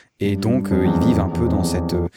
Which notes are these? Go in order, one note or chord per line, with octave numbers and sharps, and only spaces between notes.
G2
G2
F2
E2
F2
F2
E2
F2
E2